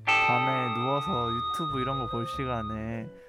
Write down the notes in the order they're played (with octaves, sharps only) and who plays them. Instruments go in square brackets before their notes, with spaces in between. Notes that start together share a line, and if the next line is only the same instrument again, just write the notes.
[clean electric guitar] D4 G4 A4 [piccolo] D#6